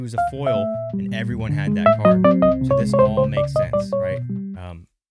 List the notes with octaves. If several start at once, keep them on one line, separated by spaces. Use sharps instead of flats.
D2 F5
C3
E5
A3
A#2
G3
A#2
D#2
D3
G#3
A2 E5
F#3 D#5
C4 D5
C2 D#5
C3
C#5
G#3
C#5
C#2 C5
C#3 C5
C#2 D5
A#2 D#5
G3 D5
A#2 C#5
B2
G3